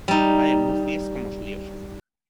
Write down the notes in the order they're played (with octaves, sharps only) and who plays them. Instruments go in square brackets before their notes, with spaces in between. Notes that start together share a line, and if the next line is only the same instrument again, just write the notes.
[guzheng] G3 D#4